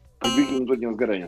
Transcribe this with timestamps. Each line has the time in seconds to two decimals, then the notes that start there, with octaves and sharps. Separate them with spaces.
0.24 C4